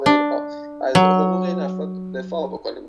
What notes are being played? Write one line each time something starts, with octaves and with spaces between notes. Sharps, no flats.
D4
F#3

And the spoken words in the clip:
اینها. از حقوق این افراد دفاع بکنیم